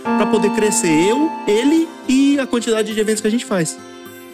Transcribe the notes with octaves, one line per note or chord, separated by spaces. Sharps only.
A#3 A5